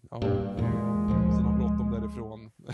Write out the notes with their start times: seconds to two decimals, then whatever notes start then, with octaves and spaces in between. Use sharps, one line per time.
0.22 G2 A#2
0.57 E2 A#2 G#3
1.08 D2 A#2 F3